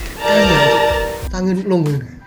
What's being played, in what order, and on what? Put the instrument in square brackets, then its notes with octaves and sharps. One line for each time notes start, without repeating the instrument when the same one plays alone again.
[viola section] E3 G4 A#4 D5 A5 A#5